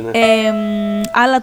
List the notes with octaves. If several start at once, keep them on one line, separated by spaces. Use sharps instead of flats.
E5